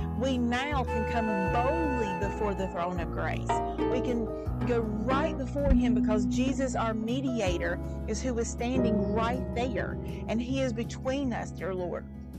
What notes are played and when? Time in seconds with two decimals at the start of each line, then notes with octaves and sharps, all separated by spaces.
0.87 B4 A5
3.49 G4 F5 A#5 B5
3.78 D#4 G4 A4
4.61 C2 G#2 B2
5.11 B2 F#3 D#4 G4 D5 D#5
5.66 D3 B3
8.75 E1 F#3 G3 D#5